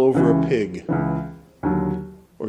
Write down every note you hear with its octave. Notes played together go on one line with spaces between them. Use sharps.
C#2 C#3 E3
C#2 C#3 E3
D#2 D3 F#3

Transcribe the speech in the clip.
over a pig or